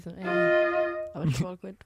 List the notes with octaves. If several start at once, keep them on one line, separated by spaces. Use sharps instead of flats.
F4 D#5